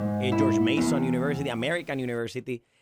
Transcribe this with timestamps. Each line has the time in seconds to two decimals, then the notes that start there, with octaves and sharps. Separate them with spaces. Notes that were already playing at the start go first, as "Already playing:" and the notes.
Already playing: G#2
0.32 E4
0.77 E2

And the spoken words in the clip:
eh, George Mason University, American University,